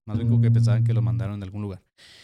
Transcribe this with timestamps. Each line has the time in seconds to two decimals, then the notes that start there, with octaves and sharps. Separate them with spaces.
0.14 A#2